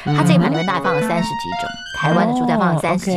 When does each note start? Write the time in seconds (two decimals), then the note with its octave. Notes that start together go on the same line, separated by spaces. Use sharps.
0.07 F#5
0.21 F3
0.35 C#3
0.54 F#5
0.68 C#3
0.84 B4
1.01 A3
1.17 A#5
1.52 F5
1.66 F#6
1.86 G6
2.11 A#3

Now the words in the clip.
它这一盘里面大概放了三十几种台湾的蔬菜，放了三十。